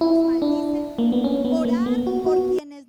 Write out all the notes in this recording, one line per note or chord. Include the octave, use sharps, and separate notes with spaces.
E4
D4
A#3
B3
C#4
B3
A#3
B3
F#4
F#4